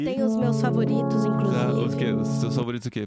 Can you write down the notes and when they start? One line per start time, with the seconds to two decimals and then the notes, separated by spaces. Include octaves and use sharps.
0.17 A3
0.41 C#3
0.64 F3
0.87 C#4
1.11 A3
1.34 C#3
1.58 F3
1.81 C#4
2.05 A3
2.28 C#3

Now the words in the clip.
eu tenho os meus favoritos, inclusive. Tá, os, quê? os seus favoritos o quê?